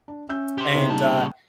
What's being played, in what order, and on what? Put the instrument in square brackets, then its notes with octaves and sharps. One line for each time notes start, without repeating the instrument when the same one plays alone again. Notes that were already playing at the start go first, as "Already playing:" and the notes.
[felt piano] D4
[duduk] C#4 [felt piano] E5 E6 G6
[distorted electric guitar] G4 C5
[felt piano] C3 B3 E4 [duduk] D#4
[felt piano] A#2 G3 [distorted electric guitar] C#3 A5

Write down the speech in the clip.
And uh,